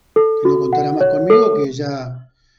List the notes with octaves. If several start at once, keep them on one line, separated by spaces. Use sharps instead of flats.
A4
F#4
F#5
C#5
A4